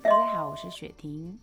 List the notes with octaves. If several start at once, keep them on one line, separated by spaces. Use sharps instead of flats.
D#5 E5 C6